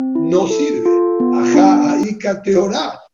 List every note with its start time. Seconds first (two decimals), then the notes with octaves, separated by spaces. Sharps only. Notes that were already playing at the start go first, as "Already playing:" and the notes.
Already playing: C4
0.15 E4
0.50 A4
0.86 F4
1.20 B3
1.54 D4